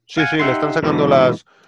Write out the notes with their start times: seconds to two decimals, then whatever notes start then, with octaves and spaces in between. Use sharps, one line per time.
0.18 F5 F#5 G#5
0.39 D#4 G4 E5 F#5 C6
0.83 G#2 B2 D3 E3 F#3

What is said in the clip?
Sí, sí, le están sacando las,